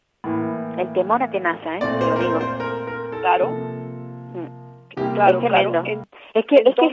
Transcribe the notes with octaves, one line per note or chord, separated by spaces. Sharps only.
A2 E3 A#3
A#2 A3 C4 D5
C5
A#4
C5
D5
C5
A#4
A#4
A4
C3 F3 A#3
C3 G3 A#3 G4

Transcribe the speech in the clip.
El temor atenaza, ¿eh? Te lo digo. Claro. Mm. Claro, es tremendo. claro. En, es que, entonces...